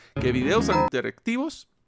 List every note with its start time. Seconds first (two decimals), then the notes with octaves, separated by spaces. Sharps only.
0.16 D2 A2 C#3
0.41 C#2 G#2 G3
0.56 D#2 F3 G#3 C#4
0.71 D4 C5 A#5 B5